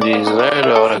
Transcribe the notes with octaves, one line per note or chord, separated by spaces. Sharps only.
D5
A#3
D#4
D5
E5
A4